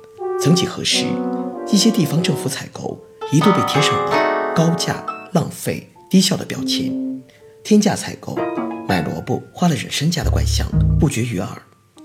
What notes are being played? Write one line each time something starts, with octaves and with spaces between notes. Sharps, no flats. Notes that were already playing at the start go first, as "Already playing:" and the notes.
F#4 G4
F#3 B3 C4
A#3 B3 C#4 D4 F4 G4
E2 B2 F#3 G#3 D#4
A4
F#3 G3 B3 D#5 A#5
C4 F#4 G#4 D5
A3 D#4 F#4
E6
C3
E4 F4 A#4 D#5
A#3 C#4 E4
G#5
F5 F#5 A5
C#2 G#2
C2 G2 D#3 G#3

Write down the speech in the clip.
曾几何时，一些地方政府采购一度被贴上了高价、浪费、低效的标签，天价采购、买萝卜花了人身价的怪象不绝于耳。